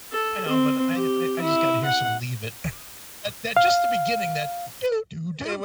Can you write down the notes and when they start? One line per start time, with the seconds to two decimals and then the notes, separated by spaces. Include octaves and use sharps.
0.12 A4
0.48 C4
0.96 G4
1.41 E4
1.85 F#5
3.57 F5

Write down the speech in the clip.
I know, but I I, I just got to hear some Leave It. that, that just the beginning that do do do.